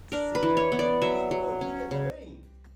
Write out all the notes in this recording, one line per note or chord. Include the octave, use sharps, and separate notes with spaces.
D4 A#4
B4
E3
C#5
B3
D5
F#3 E5
F#3
C#4
C#3